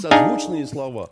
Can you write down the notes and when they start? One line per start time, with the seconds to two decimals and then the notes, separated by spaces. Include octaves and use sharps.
0.11 D4 D#4 G#4 F5 G#5